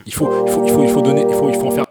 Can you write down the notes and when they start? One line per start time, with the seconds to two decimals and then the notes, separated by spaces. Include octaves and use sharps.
0.20 A#2 G3 A#3 C5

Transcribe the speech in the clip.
Il faut, il faut, il faut, il faut donner, il faut, il faut en faire